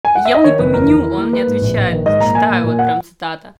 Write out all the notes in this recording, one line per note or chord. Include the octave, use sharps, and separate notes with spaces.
G#5
F#5
E5
D#5
D#3 C#5
F#1 B4
E2 A#4
D#3
E4
A#3
A#3 B4
G#2
A#1
A#1
D#3
G#2 D#5
A#2 A#5
A#3 G#5
A#2
A#2
F#5